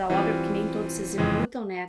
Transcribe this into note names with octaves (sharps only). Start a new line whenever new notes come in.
E3 G3 C4 F4
F2 C#3 E3 G#3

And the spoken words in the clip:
a obra, porque nem todos executam, né?